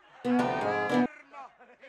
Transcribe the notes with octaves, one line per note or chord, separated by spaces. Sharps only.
B3
D2 C3 F3 A3 G4 B4
F2 G#2 G#4
E3 B3 D4